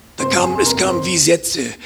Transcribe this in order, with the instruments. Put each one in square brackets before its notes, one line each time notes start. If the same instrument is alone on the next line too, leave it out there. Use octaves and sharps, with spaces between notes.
[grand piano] G1 F2 C#3 C5 C6
G#4 G#5
C6
G1 F2 C#3 A#4 A#5
C5 C6